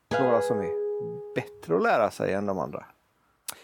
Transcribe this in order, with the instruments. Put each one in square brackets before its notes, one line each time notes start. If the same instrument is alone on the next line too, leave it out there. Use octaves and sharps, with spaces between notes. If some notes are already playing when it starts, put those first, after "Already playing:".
[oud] G#4 B4 F5